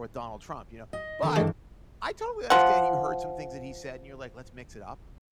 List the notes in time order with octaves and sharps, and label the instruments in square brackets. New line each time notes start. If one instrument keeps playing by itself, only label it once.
[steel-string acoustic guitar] D#5
D3 D#3 A5
[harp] G2 E3 [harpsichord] G#3 A3 G#4
[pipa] F3 F#5